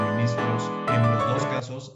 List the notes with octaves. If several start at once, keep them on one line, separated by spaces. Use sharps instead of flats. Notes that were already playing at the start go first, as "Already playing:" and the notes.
Already playing: E3 G#3 B3 D4 D5 D6
E3 G#3 B3 D4
D3 G#3 D4 E5 E6
D5 D6
C#5 C#6
D3 G#3 D4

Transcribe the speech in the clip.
ministros, en los dos casos